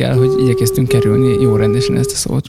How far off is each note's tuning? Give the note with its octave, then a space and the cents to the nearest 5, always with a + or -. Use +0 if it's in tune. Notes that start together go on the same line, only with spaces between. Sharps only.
G4 -30
G4 +40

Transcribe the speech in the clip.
el, hogy igyekeztünk kerülni jó rendesen ezt a szót